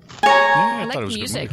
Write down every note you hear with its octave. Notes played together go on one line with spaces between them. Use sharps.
C#5 G#5 A#5